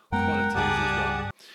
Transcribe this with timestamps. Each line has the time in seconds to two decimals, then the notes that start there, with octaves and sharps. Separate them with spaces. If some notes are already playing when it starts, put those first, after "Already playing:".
0.12 F#2 G#3 B3 A#4 F#5 G5
0.55 C#2 G2 G4 G#4 D5 F#5 A5 D#6